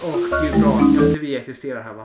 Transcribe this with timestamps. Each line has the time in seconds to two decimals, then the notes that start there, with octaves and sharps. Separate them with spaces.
0.14 F4
0.31 D2 C#5 D#5 C#6 F6 F#6
0.52 D3 D#3 G#3 A3 E4 G4
0.79 G3 C#4 D#4 D#6
0.98 E2 E3 A4 D6